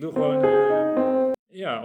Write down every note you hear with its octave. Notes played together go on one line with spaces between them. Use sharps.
C4
G#4
D#4
C4